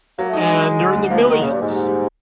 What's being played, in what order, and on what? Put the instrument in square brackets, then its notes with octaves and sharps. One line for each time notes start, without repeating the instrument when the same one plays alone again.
[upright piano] F#3 [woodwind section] A#3
[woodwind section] A3
[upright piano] D#4
[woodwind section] G#3
[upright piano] D#4
D#4
D3
D2
[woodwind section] F3 [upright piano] A#3
[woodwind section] E3
[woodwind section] D#3 [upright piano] F#3
[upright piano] A#2 [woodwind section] C#3
[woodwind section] G2
[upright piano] G3
[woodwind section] G#2
[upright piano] G3
G3